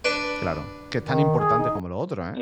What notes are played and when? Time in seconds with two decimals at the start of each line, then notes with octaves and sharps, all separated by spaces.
0.05 D4 B4
1.02 D#3
1.39 G#4
1.59 D#4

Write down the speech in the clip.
Claro, que es tan importante como lo otro, ¿eh?